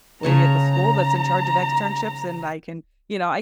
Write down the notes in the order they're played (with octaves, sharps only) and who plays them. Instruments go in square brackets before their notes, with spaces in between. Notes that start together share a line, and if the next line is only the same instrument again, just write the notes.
[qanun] C#3 C#5 A5 [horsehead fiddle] A#5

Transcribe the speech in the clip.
lady at the school that's in charge of externships and I can, you know, I